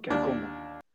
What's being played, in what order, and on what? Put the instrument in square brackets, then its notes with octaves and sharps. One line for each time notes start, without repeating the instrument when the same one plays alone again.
[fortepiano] D#2 D4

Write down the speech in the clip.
que a cómo,